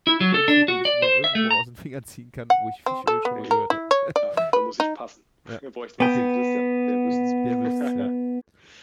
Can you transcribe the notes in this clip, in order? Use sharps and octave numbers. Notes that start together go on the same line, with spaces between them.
E4
F#3
A4
D4
F#4
D5
C5
E5
A3
A#5
F#5
C4
A4
B3
A#4
E4
C#5
D5
E5
B4
D#4
B3 G5